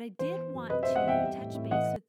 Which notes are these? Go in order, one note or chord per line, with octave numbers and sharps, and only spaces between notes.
E3 C5
B3
F#2
C3 B4 D#5
C5 E5
C4
D#5 F#5
E2 E5 G5
G3
A2
A2
E3 D#5 F#5